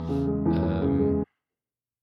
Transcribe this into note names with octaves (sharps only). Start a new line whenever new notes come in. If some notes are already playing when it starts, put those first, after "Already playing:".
Already playing: E2 E3
C#3
G#3
E2
E3
C#3
G#3